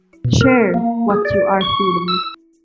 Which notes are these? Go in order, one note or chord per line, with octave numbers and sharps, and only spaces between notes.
B2
A#4
A#3
G#4
D5
C#6
E6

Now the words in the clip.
share what you are feeling.